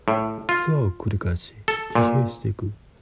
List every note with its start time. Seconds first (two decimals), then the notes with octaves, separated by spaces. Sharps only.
0.08 A2
0.49 F4
1.68 A4
1.95 A#2